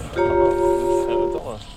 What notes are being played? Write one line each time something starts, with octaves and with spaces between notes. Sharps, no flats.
F4 G4 C#5 A#5